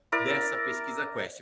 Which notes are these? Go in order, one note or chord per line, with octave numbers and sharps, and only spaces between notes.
E4 A#4 D5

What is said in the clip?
dessa pesquisa Quest.